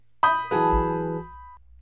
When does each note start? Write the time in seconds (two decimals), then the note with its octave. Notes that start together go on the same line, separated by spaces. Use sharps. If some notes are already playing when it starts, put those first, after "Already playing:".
0.23 B5 D#6 G6
0.51 E3 F#3 G#4 B4 A5